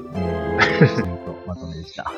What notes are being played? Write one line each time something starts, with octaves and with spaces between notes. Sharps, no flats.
A2 E3 G#3 G#4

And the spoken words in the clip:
えー、まとめでした。